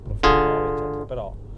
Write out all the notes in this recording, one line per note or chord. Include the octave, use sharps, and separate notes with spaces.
D3 F4 G#4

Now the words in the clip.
profili nuovi, eccetera. Però